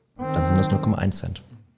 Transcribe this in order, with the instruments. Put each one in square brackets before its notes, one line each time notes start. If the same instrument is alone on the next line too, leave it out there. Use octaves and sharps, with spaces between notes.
[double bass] D#3 C4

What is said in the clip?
dann sind das 0,1 Cent.